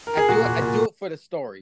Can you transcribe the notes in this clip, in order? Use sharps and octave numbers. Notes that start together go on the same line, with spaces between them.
A#4
G#4
A#2 F#4
A#2
A#2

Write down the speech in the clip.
I do it. I do it for the story.